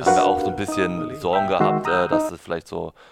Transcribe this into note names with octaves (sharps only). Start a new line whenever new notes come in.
D4 F#4 A#4 B4 F5 F#5
D#4 D#6
E5 G5
D#3 G#3 F#4 C6 E6
A#5 D#6 E6 F#6 G6
D#4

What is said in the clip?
Da haben wir auch so ein bisschen äh, Sorgen gehabt, äh, dass es vielleicht so